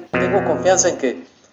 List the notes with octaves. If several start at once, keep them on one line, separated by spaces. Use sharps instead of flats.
F2 B2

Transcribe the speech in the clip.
tengo confianza en que